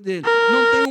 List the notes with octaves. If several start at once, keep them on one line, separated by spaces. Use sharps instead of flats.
A#4